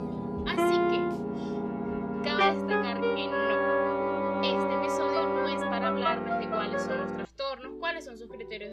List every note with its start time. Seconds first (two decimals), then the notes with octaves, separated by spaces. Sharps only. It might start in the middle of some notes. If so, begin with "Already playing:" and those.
Already playing: E2 C#3 G3 A#3
0.55 F4
2.38 G2 G3 C#4 G4
2.69 G#4
3.00 A#4
3.30 C#5
5.14 E5
5.36 C5
5.59 C#5
5.81 E5
6.04 G2 F3 A#3 E5
6.27 F5
6.50 E5
6.73 C#5
6.90 C5
6.96 C#5